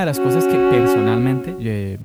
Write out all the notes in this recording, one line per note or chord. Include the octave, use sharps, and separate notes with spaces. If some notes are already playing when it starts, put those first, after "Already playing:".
C#4 F#4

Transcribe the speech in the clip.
de las cosas que personalmente, eh,